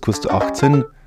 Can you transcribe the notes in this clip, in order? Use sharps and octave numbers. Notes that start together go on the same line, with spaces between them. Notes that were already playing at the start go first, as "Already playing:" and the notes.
D3
C#4 D4 F#4
G3 C#4 D#5
F4 A5
A4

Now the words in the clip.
kostet 18.